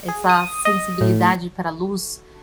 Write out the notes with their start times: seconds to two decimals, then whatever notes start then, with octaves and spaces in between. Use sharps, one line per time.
0.08 G#4
0.29 D#6
0.65 D#5
1.01 A2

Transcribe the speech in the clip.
Essa sensibilidade para a luz